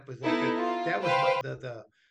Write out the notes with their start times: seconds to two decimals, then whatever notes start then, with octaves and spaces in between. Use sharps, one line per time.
0.23 B3 D#4 E4 A4
0.57 F4
1.03 B4 C5 F5 G5